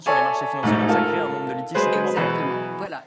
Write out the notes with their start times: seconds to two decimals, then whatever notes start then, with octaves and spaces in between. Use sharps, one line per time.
0.06 A4 C#5 D5 E5 G#5
0.63 A1 G#2 D#4
0.88 F4 A4 A#4
1.75 F#3 G#3 G#4 B4 C5
2.17 B2 E3 F#3